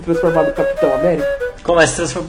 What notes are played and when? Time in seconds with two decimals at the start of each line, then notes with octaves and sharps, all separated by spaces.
0.14 B4
0.25 B4
0.35 C#5
0.56 C#5
0.77 D#5
1.20 C#5
1.40 B4